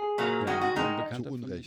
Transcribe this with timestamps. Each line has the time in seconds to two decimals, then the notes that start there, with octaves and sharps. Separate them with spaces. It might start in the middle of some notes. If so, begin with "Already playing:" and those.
Already playing: G#4
0.18 A#2 F#3 A#3
0.47 D#3 G#3 F#4
0.61 F#4
0.76 D#3 G#3 D#4